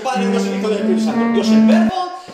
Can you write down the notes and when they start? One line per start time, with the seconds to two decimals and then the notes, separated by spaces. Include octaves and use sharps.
0.14 G3
0.79 A3
1.12 A#3
1.44 A3